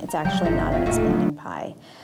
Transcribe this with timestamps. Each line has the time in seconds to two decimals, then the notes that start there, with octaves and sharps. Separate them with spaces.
0.09 A#5
0.25 C#3 F#3 G3 G5 G6
0.45 G1 C3 D#4 A4 E5
0.72 C#3 G#3 F4 E5 F5
0.86 E1 A#2 A3 D#4 F#4
1.09 F#3 G3 B3